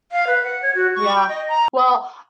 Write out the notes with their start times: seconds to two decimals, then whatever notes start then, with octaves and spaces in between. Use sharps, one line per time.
0.12 F5
0.27 B4
0.44 F#5
0.63 C#5
0.75 F#4
0.95 C#6
1.15 G5
1.29 D#5
1.49 A#5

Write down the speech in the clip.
Yeah. Well,